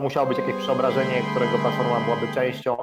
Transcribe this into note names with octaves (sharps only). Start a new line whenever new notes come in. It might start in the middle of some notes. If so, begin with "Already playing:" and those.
G3 B3 G#4 C5
D3 A3 G5 B5 C6